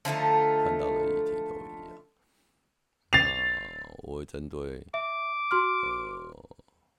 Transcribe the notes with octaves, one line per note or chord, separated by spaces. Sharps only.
D3 F3 A3 D#4
A6 C7 F7
E5 D6
F#4 C6 F6